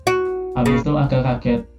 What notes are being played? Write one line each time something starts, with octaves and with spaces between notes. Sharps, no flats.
F#4
C#3